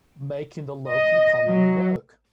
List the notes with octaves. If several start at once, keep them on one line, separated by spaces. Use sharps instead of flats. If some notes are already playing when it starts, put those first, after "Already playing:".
D#5
F#3